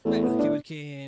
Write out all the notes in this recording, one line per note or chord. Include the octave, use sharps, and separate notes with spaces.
E2 A3
B3
A2
D4